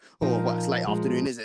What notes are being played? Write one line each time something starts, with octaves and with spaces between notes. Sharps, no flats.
A#2 F3 A#3 D#4
A#2 F3 G#3